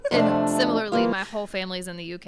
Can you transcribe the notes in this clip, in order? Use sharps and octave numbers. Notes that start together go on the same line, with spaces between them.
F2 C3 F3 A3 D4
E3 A#3 F4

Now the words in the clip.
And similarly, my whole family's in the UK.